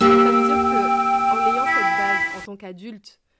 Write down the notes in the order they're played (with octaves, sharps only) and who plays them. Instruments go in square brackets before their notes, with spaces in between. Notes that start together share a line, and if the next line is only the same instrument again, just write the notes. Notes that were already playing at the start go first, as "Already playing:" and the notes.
[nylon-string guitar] A#3 G4 [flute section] G5 [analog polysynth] E6
[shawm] E4